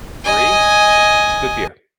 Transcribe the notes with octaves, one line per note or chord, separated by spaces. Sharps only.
D#5 G#5